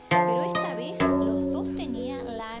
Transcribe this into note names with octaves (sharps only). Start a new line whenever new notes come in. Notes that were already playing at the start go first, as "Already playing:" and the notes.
F3
D#5
F#2